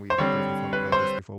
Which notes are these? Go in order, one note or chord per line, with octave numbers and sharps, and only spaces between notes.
C5
D3 G3 C4 C#5
B4
C5